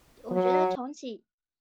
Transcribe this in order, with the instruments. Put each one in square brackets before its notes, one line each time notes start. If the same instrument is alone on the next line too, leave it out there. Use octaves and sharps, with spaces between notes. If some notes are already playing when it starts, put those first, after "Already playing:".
[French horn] F#3